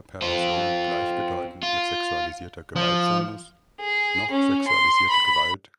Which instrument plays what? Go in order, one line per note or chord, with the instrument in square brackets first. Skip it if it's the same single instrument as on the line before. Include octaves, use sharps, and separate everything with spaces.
[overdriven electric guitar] C4 F4
F4
[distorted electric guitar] F3
[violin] G#4
C#4
C6
B5